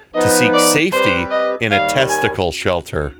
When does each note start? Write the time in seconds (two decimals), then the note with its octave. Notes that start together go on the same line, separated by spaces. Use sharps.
0.14 F3 B3 D#4 B4 D#5
0.53 D5
0.92 G3 C4 G4 B4 C5
1.31 D#5
1.70 D#2 D#3 G3 F5
2.10 G#5